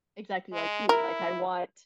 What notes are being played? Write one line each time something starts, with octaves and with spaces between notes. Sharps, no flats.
G#3
E4 A#4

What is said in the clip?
exactly like you. Like I want